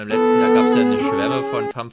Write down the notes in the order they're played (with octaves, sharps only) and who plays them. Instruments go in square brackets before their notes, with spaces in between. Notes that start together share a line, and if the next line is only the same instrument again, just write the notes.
[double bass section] B3 [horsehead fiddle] A4
[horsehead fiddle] G#4
[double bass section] C#4 [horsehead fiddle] A4
[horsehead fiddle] G#4